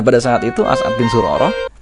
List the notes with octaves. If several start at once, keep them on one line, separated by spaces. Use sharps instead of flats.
F#4
C5
A#5 C6
A#4 C5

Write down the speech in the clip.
pada saat itu As'ad bin Zurarah